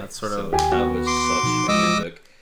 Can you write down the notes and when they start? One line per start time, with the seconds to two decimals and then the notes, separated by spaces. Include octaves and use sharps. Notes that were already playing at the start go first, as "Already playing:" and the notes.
0.53 D#2 G4 G#5
0.72 B3 F#4
1.07 C6 D6
1.43 B2 F3 D#4
1.68 D1 F3 G#3 D#5 D6 E6